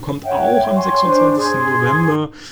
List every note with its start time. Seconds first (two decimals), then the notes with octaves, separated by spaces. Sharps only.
0.24 C#5 E5 F#5 G5
0.76 C#5 G#5 C6 C#6
1.04 D4 C5
1.36 G#4 C6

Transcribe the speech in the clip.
Kommt auch am 26. November